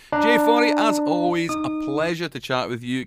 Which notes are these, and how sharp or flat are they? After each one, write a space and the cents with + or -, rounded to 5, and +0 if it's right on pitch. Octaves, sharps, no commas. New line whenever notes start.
D4 +15 A#5 +0
D#4 -10 D#6 -25